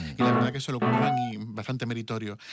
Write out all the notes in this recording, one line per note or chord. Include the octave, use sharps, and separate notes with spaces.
B2 A3 F#4
B2 A3 F#4
A4
F#5